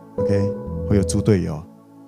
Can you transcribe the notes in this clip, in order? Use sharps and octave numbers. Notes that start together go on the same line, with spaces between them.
G#3 B4
B2
E2
G#3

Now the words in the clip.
，OK，会有猪队友，